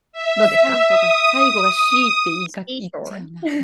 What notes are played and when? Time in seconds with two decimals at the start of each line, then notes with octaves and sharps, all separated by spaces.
0.12 E5
0.88 D#6